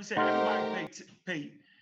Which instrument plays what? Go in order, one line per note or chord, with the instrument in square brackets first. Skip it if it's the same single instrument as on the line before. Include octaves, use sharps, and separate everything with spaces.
[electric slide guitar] A3 D#4 [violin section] G4 A#4 C5 [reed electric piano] F#5 C6 F6